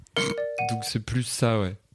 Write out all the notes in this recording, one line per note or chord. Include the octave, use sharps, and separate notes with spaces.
A#4 C#7
D5
F#5 D#7